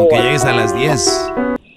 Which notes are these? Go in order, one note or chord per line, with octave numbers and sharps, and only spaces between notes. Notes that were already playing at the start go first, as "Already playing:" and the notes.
E4 F#4
F#4
F4 G4
E4 F#4
B3 C#4